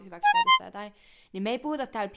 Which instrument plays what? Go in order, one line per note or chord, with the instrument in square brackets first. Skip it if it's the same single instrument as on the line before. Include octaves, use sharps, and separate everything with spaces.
[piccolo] G#5
A#5
C6